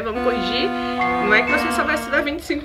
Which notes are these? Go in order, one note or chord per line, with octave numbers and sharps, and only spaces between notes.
B3 F4
F3 F#5 C#6 C7
A#3 C6 C#7 E7